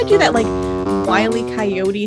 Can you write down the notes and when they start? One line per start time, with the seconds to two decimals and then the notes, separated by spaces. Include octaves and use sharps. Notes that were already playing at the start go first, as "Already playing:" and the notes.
0.01 C3
0.11 E3
0.22 D#3
0.33 G2
0.43 F#2
0.85 G2
1.07 A2
1.28 B2
1.71 C3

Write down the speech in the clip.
of do that like wily coyote